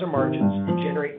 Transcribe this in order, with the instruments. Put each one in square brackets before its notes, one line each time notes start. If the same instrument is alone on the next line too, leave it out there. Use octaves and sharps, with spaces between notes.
[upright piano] C3 D#3
G2
F3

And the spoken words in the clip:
our margins and generate